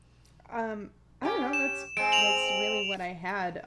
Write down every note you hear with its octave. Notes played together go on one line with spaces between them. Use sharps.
C#4 G4
E7
G#3 C4 D7
D7 F7 F#7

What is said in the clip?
Um, I don't know. That's that's really what I had.